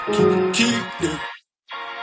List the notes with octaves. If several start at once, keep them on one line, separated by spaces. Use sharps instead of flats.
G#3
F#3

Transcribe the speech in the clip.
you keep, them.